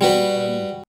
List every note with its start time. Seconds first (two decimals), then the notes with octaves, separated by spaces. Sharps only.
0.01 G3 F#4 B4